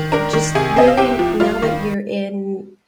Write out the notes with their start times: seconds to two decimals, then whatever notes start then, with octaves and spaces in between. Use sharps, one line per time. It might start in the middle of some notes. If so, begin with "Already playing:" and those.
Already playing: D#3
0.12 D4 A#4 A#5
0.33 D#3
0.55 C3 G#4 G#5
0.76 C4 D#5
0.87 F5
0.97 C2 G4 G5
1.19 F3
1.40 G3 F4 F5
1.62 D#3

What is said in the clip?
just really now that you're in